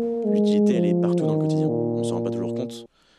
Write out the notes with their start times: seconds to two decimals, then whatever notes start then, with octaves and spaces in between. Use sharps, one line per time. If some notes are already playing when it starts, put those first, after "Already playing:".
Already playing: A#3
0.25 G#3
0.72 F3
1.20 D#3
1.69 A#2